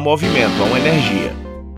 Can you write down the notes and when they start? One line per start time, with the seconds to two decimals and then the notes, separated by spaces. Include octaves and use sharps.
0.23 F#2 A#2 A3 C#4 G4
0.65 G3 B3 D4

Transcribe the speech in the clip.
movimento, a uma energia.